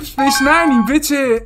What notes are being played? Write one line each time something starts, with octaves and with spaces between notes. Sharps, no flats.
G#5
C#6
G6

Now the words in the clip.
Space Nine invece